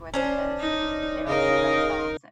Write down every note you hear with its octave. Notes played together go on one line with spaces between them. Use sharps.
C#4 D4 C5
D#4
C#3 D#4 A#4 D#5 F5